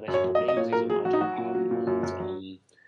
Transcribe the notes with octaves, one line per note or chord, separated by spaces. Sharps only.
F#2
C#5
F#3
D#5
F#3
D#5
A#2 C#5
F#3 A#4
F#3 G#4
F#3 F#4
D#4
F#3 F#4
A#2
F#3
A#2
F#2
F#2
F#3